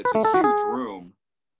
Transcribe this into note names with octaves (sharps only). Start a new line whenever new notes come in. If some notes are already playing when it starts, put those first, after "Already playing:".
B4
A3
A4
F#4
G#4